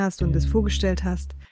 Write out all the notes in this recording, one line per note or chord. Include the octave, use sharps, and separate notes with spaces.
C#2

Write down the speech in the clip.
hast und es vorgestellt hast.